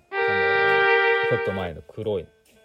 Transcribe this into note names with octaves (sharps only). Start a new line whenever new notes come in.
G4 A#4